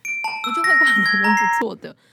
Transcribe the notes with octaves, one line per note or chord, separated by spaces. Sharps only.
D7
A5
E6
A#6
G7
G#6
A#5
C7